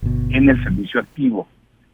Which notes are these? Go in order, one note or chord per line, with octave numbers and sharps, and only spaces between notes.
G1 B2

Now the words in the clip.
en el servicio activo.